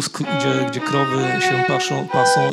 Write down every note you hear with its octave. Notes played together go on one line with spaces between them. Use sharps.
C#4
D#4
F#4
B4 G5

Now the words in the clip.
sk- gdzie, gdzie krowy się paszą, pasą